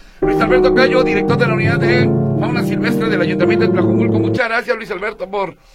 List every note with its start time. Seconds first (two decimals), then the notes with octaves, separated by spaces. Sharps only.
0.22 D#3 G4
0.40 G3
0.49 F#4
0.57 D#3
0.75 A#3
0.93 D#3
1.11 G3
1.29 C#3
1.47 F3
1.64 C#3
1.82 A3 F4
2.00 C#3
2.17 F3
2.36 D#3
2.53 G3
2.71 D#3
2.89 A#3
3.06 D#3
3.24 G3
3.42 A2 F4
3.60 F#3
3.78 A2
3.95 A#3
4.13 A2